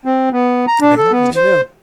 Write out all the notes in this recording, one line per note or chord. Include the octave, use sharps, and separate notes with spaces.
C4
B3
A#5
D4
A4
B3
C5